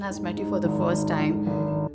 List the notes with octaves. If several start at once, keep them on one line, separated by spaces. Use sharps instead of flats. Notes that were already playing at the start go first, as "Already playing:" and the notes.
G#2
G#2
G#1
G#2
G#1
G#1